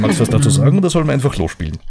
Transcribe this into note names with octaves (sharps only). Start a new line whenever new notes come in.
C#4
E3
A#3
D3
C#3